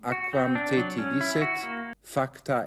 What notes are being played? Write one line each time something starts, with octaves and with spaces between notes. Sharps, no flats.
F#4
C4
D4
F#3
C#4
E4
F#4
A#3